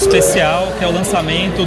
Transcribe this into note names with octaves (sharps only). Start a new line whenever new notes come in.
G4
A#4
C#5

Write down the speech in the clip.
especial que é o lançamento